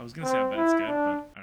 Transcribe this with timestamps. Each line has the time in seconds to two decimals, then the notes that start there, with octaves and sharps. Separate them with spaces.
0.23 C4
0.56 E4
0.88 D4